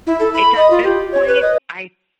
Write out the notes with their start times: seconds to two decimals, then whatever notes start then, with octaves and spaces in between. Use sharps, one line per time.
0.07 E4
0.20 A4
0.34 B5
0.57 D#5
0.70 F4
0.84 G4
1.12 C#5
1.28 B4
1.42 D#5